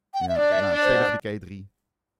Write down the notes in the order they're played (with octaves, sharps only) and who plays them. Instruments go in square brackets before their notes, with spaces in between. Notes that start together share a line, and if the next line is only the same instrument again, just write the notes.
[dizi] G5
F#5
E5
[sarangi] D4 [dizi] D5
[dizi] E5
D5
[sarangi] D4
[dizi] C5